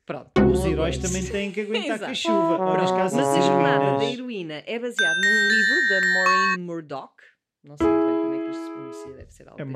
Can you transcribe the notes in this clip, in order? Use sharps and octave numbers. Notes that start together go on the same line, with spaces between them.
C#2 C3 F#4
E4
F#3
C#3
G6
A#6
A6
A#6
C#6
E4 G#4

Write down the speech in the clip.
Pronto. Os heróis também têm que aguentar com a chuva. Ou neste Pronto, caso, Mas as a jornada heroínas. da heroína é baseado num livro da Maureen Murdoch. Não sei muito bem como é que isto se pronuncia, deve ser algo É deste